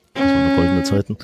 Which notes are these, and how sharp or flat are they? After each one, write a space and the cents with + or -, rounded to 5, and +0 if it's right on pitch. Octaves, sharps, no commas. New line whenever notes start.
C#4 -15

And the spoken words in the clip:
Das waren noch goldene Zeiten.